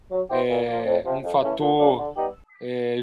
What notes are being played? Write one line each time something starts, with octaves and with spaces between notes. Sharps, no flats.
F#3
B3 E4 G4 C5
A#2
F3 A#3
F2
C3 F3
F2
C#3 E3 A3 C#4
A#2
F#3 A#3 D4
D3
G3 B3 D#4 G4